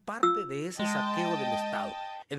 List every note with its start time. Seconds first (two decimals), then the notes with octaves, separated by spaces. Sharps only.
0.23 F4 E6
0.79 G#3 D#5 G5 A5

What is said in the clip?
parte de ese saqueo del Estado. Es